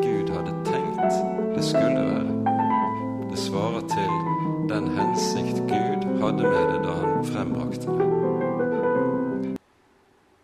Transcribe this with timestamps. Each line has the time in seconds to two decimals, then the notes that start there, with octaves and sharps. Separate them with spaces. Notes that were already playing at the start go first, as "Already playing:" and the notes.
Already playing: E3 G4
0.12 E3
0.30 E3
0.48 E3
0.66 F#3 A4
0.84 A3
0.98 F#5
1.02 F#3 E5
1.20 F#3
1.38 A3
1.57 D#3
1.74 C4 E5
1.92 C4
2.11 A2
2.29 A2
2.46 C4 G5
2.59 A5
2.65 A2
2.70 B5
2.82 A2 B5
3.00 C4
3.18 G3
3.37 G3
3.54 E3
3.73 E3
3.90 E3 A5
4.09 E3 C6
4.26 D#3 B5
4.45 D#3
4.63 D#3
4.81 B3
4.98 F#3 A5
5.17 A3
5.35 B2
5.53 F#3
5.71 G3 F#5
5.88 G3
6.07 C4
6.25 D#3
6.43 C4 B4
6.55 A4
6.61 D#3
6.67 B4
6.79 D#3
6.97 D#3
7.03 A4
7.15 B2
7.33 C4
7.51 B2
7.69 B2
7.87 E3 F#4
8.00 G4
8.05 E3
8.11 A4
8.23 B3 C5
8.41 E3 C5
8.59 B3 B4
8.72 A4
8.77 B3
8.83 B4
8.95 C3 C5
9.13 C3
9.31 G3